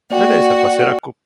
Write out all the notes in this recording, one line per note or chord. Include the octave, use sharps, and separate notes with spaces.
A#3 F#4 D5 G5